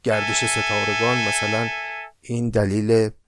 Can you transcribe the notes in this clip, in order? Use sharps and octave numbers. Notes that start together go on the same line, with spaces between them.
A4 E5 G#5